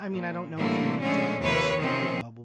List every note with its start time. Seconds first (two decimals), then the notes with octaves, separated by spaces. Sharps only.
0.13 A#2
0.56 A2 D3 E3 G3 A3 A#3
1.01 D3 F3 G#3 A3 C#4
1.39 D#2 C3 F3 A#3 B4 C#5
1.77 C3 D#3 F3 C4 C#4